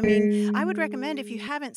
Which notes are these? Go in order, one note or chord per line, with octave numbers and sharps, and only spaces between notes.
G#3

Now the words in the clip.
mean, I would recommend if you haven't